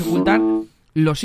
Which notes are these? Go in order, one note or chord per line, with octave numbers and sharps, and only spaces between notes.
A2
F#2
A2